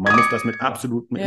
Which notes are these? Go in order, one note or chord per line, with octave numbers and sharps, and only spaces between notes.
D6 D#6 G#6 C#7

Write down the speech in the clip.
Man muss das mit absolutem ja.